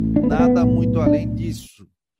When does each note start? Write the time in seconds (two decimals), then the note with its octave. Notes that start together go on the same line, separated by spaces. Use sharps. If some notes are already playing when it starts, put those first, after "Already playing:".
Already playing: A1 A2
0.16 D4
0.23 B3
0.31 A3
0.39 B3
0.62 B1 A2
1.06 D4